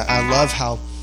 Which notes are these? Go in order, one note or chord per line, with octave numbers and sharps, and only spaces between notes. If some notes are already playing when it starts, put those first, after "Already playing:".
G2 B3
D3 F3 G#3